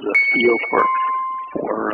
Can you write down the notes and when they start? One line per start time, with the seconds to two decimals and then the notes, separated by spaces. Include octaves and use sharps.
0.15 C#7
0.79 C6